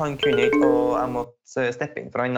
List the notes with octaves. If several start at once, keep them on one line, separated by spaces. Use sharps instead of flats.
A4
G#4
A4
D4
A#4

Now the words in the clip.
Han kunne ikke, og jeg måtte steppe inn for han.